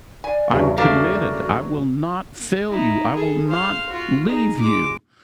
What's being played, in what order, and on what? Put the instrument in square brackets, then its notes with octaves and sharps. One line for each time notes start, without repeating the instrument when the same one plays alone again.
[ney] D5 [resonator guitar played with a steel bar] G#5
[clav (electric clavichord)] E2 G2 C#3 [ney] F#4
[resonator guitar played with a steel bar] A3 A#3 D4 [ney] F#4
[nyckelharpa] D#4 E4
G#4 A4
C5 F5
F4 F#4
D#4 G#4
G#3 D6